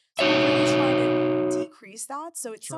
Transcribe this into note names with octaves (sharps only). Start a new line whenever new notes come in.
D#4 F#4 C#5 E5